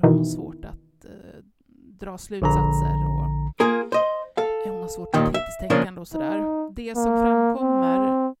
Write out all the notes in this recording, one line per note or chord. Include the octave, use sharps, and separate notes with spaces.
B2 D#3 E3
A#1 D3 A#5
A#3 F4 G#4 A#4
C5 D#5
A4 F5
D#2 A#2 D#3 G5
E5
C#3 F3 A#3 C#4 D4
D#4
A#3
C4